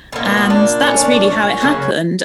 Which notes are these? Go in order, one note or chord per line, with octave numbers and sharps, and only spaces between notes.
A#2 A#3 B3
B3
B3
D4
B3
C#4
D4
D4
C#4
C#3 F#3 A#3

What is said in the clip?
And that's really how it happened.